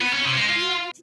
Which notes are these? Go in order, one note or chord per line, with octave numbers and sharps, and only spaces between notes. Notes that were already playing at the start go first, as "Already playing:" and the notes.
B3
C#4
C3
G#3
F4